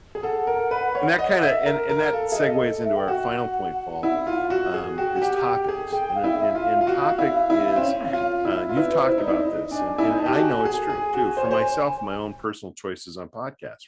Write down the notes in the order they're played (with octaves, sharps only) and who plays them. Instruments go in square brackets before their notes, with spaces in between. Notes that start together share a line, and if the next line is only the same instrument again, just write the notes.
[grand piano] G#4
[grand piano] A4 [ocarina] F#5
[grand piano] A#4
B4
C#5
D#5
E5
A#4
A#4
[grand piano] A4 [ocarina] F5
[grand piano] G#4 [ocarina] E5
[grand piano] A4 [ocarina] D#5
[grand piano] A4
[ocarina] E5
G5
[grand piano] F#4 [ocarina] F#5
[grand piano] E4
F4
F#4
G#4
[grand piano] F#4 [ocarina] G5
[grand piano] F#4
[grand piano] G4 [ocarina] F#5
[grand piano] G4 [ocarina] G5
[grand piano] G#4
[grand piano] G#4 [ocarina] G5
[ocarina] F5
[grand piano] E4
[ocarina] E5
[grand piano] F4
[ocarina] F5
[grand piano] F4
[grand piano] F#4 [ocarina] F5
[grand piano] E4
E4
C4
C#4
F4
E4
F4
[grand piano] E4 [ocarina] B4
[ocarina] C5
[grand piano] E4
D#4
[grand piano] E4 [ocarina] D5
[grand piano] D#4
[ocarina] D#5
[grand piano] D4 [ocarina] G#5
[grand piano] E4 [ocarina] G#5
[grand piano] D#4
[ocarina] A5
[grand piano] G4
F#4
[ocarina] G#5
[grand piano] G#4 [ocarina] G#5
[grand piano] G#4
F#4
C5
C#5
C5